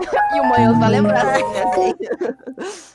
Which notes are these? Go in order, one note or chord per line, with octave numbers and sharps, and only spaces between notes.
G#5
E5
A5
A#2
D#3
G#3
D#5
C5
A#5
F#5
F#4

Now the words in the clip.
E o Manhoso vai lembrar, né, velho?